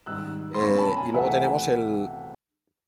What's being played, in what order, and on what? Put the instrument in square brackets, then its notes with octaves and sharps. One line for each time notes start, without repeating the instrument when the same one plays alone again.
[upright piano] G#2 D#3 G3 E6 F#6
C6
B2 F#3 A#3 C#4 B5 C#6
A5 B5
G#5 A#5
C#2 C3 E3 A3 E5 F#5
F#5 G#5